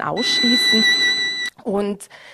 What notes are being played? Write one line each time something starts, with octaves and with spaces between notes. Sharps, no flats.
B6